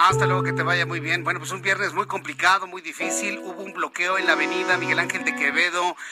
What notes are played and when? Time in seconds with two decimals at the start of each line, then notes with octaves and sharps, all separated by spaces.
0.10 C3 A4
3.00 B3 E4 C#5
4.13 F#3 B3 E4
4.74 C3
5.12 B3 C#4